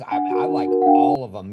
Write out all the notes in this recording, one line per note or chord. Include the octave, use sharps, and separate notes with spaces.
D4 F#5 G#5
F#4 A#4
D4
F#4 A#4
F#5
D4 F5 G5